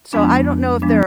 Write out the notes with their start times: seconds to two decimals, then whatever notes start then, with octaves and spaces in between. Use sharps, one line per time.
0.13 F2 F3 G#3 B3 D4
0.82 F3 G#3 B3 D4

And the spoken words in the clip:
So I don't know if there